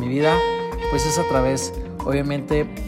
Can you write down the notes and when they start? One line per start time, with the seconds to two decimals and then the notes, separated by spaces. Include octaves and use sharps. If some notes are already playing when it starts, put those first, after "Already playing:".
0.20 A#4
0.79 A#4